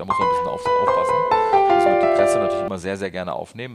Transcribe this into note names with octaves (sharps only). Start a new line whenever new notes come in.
C6
B4 B5
B4 B5
C5 C6
B4 B5
A4 A5
G4 G5
F4 F5
D5
E5
D5